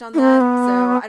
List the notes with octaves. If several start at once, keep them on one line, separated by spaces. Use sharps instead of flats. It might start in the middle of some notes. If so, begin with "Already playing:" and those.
E4
C4
B3